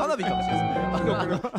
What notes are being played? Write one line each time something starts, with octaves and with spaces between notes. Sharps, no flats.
B1 F#5
A2 E3 G5
B1 C5
A2 E3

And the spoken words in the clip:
花火かもしれないです、僕ら。火の車。